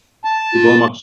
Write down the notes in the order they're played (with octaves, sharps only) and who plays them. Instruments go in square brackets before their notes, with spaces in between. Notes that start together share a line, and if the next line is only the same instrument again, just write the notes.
[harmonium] A5
[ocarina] F4